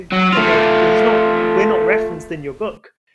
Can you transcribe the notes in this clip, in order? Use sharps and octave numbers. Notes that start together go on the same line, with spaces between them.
F#3
A3 F4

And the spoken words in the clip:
they go, well, he's not. We're not referenced in your book,